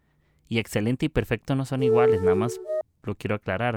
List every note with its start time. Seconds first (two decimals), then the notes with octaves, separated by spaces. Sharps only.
1.79 A4
2.33 F#4
2.64 D#5